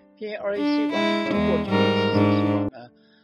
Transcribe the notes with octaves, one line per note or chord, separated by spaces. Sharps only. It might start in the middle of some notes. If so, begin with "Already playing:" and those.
D4
G#3 E4
E2 G#3
G#2 G3 A#4
G#2 D4